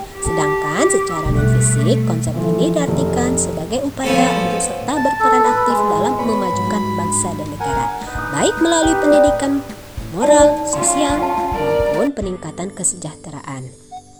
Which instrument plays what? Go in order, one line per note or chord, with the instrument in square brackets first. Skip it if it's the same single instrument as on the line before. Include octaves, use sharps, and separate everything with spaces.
[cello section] G4
[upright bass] B2 G3 [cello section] A3
[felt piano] E3 F3 A4
F1
[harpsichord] F3 B3 C#4 A4
[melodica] A5
A4
B4
G#3
[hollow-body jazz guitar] B3 B4 C#5 [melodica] B5
[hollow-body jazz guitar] G#2 F#3
[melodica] A#4 F#5 G#5
[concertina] D#4 B4
[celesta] D#6
[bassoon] G4
[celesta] D5
[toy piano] D#4 D5 A5
[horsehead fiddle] C#4 F4 [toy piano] C6
[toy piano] F#5 A5
[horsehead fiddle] A#4 D5